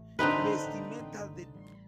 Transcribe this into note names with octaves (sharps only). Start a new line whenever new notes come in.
D3 C4 D#4 B4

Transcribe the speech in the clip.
vestimenta de,